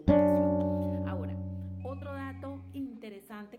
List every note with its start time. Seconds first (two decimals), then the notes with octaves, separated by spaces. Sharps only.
0.08 F#2 C#4 D4